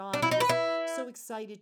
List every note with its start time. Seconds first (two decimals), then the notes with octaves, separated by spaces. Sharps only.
0.13 D4
0.22 E4
0.31 D#4
0.40 B4
0.49 E4